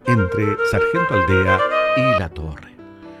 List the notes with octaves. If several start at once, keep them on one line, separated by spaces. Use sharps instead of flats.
C5
A#4
A#4
A4
A#4
A#4
C5
C5
A#4
C5
D5
D#5